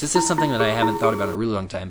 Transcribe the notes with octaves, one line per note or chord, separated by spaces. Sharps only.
E4
E4
G#4
E4
G#4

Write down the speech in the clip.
This is something that I haven't thought about in a really long time.